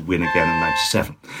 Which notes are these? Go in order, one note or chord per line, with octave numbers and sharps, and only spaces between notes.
C5 A5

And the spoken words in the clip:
win again in 97.